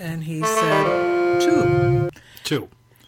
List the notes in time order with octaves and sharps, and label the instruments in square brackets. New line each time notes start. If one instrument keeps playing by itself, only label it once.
[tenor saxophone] A3
A3
G3
F3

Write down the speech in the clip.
And he said two. too.